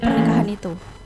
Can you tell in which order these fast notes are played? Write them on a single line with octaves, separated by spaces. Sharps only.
A#3 C#4 F3 A3 E3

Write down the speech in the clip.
pernikahan itu?